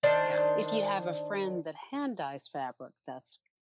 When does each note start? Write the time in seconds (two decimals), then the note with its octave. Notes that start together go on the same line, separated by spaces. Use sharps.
0.03 D#3 D4 C5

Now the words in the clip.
Yeah. If you have a friend that hand dyes fabric, that's